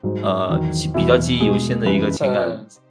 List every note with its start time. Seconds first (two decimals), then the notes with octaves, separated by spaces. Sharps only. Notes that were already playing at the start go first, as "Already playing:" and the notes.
0.03 G#2 F#3
0.49 E2 D#3 F#3
0.94 E2 B2 F#3 E4
1.40 B2 G#3 G#4
1.85 F#2 E3 G#3 B4